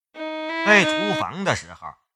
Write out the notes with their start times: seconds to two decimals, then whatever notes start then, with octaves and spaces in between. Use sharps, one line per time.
0.16 D#4
0.49 E4
0.83 D#4